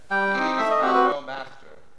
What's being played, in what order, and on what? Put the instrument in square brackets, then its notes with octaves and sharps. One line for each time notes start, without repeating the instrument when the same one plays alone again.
[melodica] G3 G5
C4 D#4
A3 E5
D#5
C4 F#4 G4
B4